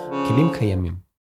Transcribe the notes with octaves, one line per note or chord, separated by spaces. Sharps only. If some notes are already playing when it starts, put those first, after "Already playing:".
Already playing: D3 F3
C#3
F3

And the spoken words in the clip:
הכלים קיימים.